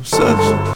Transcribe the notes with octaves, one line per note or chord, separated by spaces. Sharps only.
G1 A4
D3
A4
G1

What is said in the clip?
O Santos